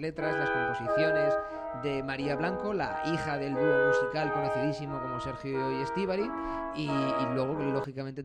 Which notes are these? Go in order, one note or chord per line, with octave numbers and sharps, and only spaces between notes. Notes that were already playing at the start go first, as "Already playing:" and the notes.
E4 G#4 B4 G5
E4 G#4 D#5 G5
D#4 A#4 E5 G5
B3 D#4 G#4 B4 G5
D#4 A#4 D#5 G5
D#4 G#4 B4
D#4 G#4 D#5 G5
E4 A#4 D#5
E4 G4 A#4
A#3 C#4 E4
A#3 C#4 E4 A#4 D#5
G3 A#3 D#4 G#4 B4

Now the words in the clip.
letras, las composiciones de María Blanco, la hija del dúo musical conocidísimo como Sergio y Estíbaliz, y, y luego, lógicamente,